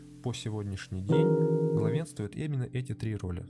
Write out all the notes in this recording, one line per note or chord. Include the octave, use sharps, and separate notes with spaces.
D#3 E3 C#4 F#4 G#4 A#4